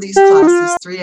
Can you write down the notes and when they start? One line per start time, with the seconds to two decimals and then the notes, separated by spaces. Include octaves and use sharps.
0.16 G4
0.42 D#4
0.47 F4